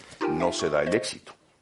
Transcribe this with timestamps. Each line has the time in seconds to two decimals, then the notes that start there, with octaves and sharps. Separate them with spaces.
0.21 D#4 F4 G4 A#4 G5 G#5
0.40 E5
0.59 C#6
0.86 C5 D#5